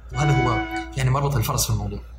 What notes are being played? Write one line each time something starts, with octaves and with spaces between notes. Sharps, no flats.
E4 F#5